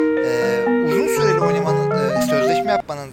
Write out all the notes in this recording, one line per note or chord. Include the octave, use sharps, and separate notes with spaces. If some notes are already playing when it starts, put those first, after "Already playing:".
Already playing: D#4 A#4
C5
G3
B3
G4
A#4
D3 A4
F3 G#4
D3 G#4
F#3 A4
D#5
B3
D#5
G4
F5
F5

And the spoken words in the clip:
Ee, uzun süreli oynamanın, e, sözleşme yapmanın